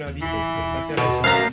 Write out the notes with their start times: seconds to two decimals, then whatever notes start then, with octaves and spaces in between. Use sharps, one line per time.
0.21 E3
0.97 B2
1.24 F#2 F5 A#5